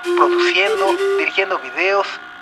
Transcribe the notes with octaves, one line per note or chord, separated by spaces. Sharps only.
F4
A4
G4
F4
G4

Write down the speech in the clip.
produciendo, dirigiendo videos.